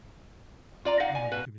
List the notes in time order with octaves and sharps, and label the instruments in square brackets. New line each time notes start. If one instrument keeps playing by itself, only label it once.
[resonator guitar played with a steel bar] F4 D5 A#5
D#4 F5 F#5
G#5
B2 B4